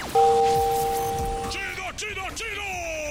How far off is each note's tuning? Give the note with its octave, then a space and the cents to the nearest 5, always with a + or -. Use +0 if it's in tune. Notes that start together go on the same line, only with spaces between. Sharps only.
A#4 +0 G5 +0